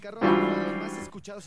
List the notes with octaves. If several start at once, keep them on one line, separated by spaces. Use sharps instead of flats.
G#2 E3 G3 D4 F4 F#4